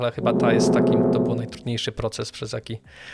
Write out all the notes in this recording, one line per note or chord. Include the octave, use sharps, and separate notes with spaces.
C3 F3 F#3 G#3 A3 B3